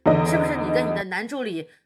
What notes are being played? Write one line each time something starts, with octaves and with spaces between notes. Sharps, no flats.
E2 D3 D#4 D#5